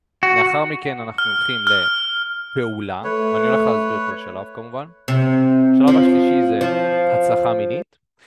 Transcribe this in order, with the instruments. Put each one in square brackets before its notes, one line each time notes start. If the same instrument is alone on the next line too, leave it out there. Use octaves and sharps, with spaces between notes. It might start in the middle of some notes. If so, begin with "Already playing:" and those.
[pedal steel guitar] F#4
[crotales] F6
F6
[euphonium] A3 [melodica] B4 C#5
[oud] C3
F3
F3